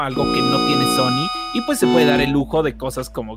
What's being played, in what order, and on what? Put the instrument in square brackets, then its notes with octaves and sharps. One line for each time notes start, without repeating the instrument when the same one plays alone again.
[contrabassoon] A#1 [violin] F#5 D#6
[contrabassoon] B2 [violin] A4 F#5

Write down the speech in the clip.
Algo que no tiene Sony y pues se puede dar el lujo de cosas como